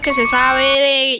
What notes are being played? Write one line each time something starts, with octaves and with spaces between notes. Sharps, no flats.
C#7
C#6
C#7
D6
F#6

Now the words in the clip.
que se sabe de